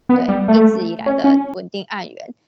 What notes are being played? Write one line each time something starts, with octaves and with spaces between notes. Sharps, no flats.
B3
G3
A3
C#4
C#4